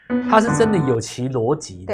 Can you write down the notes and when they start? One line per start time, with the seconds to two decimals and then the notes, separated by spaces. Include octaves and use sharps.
0.10 B3
0.47 D3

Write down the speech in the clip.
它是真的有其逻辑的。